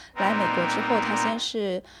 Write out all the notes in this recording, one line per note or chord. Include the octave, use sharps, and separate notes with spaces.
A#2 G3 B3 C4 D#4 A#4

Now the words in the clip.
来美国之后，她先是